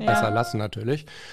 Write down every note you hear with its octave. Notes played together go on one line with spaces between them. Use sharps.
F5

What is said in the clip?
Ja. Besser lassen natürlich.